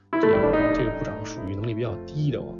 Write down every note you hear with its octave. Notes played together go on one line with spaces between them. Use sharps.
E4
A3
G3
D4
D#4